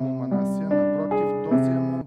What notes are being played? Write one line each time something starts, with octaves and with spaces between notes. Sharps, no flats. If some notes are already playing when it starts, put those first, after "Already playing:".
Already playing: C3
G3
D4
G#4
C3